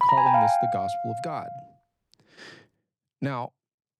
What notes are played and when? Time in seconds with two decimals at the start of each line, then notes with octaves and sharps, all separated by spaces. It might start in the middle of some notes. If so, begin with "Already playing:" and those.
0.01 B5
0.09 A#5
0.18 G#5
0.26 G5
0.34 F5